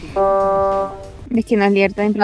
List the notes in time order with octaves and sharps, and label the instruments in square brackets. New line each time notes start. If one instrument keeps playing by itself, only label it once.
[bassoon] G3